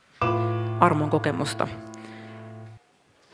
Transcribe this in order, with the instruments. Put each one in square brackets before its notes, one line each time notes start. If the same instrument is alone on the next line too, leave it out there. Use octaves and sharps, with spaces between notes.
[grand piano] A2 F4 B4 D6 E7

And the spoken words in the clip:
armon kokemusta.